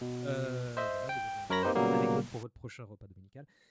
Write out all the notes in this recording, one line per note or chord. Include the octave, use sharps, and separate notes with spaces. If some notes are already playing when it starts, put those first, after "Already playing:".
B2
C5 D#5 E5
G5
F#2 A#4 C#5 B5 A#6
A#3 C4 D#4 G4 B4 C5
A#2 C#3 F#3 G3 A#3 B3